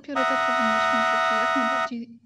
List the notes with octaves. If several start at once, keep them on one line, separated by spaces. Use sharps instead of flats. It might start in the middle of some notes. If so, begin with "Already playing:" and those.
E5 F#5 A#5 D#6